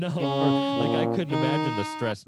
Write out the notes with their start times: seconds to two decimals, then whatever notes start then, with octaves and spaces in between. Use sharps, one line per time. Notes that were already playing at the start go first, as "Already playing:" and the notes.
0.20 C#3 C#4
0.76 A#2
1.30 D#3 D#4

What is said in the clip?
No, for like I couldn't imagine the stress.